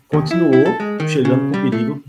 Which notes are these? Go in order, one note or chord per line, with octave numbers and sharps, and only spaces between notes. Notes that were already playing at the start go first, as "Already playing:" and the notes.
D#2
E4
E4
A4
G#3
D#3
C#3
G3
A3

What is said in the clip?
continuou chegando com perigo,